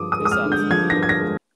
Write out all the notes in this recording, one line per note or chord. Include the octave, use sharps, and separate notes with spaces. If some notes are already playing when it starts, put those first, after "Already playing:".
Already playing: G2 D3 F3 G#3 D6 D#6
D#6
G#3
D#6
F6
D3
G6
F3 G#6
A#6
G2
G#6
A#6
G#3